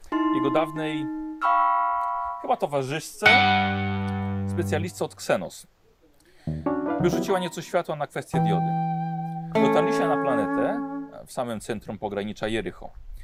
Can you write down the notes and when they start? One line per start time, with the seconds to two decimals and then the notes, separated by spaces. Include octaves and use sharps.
0.12 D#4 E4 C6
0.76 D#4
1.42 F5 G5 B5 C#6 E6 F6
3.26 G2 F#5
6.47 D#2
6.66 C#4 D4 F#4 C#5
6.86 D4 E4 B4 D5 F5
7.00 C#2 D3 F3 F#3 D#4 F#4
7.12 F#3 B3 E4 G4
7.28 A#5 B5
8.34 E3 G5
9.55 A3 C#4